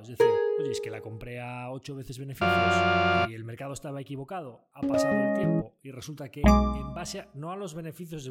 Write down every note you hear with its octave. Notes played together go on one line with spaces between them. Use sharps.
G#4 A#4
F#2 F3 D5 F5
C#4
D#5
G#3
E3
B1 G#3 D6